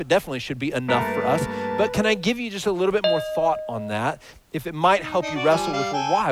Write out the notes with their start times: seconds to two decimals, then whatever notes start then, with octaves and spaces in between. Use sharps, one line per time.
0.89 G2 A3 A#3 A#4 B4 A5
3.04 D#5
4.98 D#4
5.22 D4 D#4 D#5
5.35 F#4 D5
5.50 F3 G3 G#5
5.73 G3 F5
5.93 A4 G5 G#5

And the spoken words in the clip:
It definitely should be enough for us. But can I give you just a little bit more thought on that? If it might help you wrestle with, well, why?